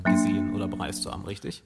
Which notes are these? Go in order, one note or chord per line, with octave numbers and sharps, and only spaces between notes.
F#3 A#3 D4